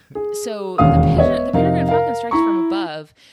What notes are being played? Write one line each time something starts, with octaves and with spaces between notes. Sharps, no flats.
G#4
E1 D#2 C#4 F5 D#6
B3 C#5 D#5 E5
F2 C3 D#4 A#4 F5
A#4 F5
E4 E5 A#5 C#6